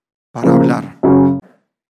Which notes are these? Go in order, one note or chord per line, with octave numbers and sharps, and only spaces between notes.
C#3 F3 A#3
F#2 C#3 F#3 C#4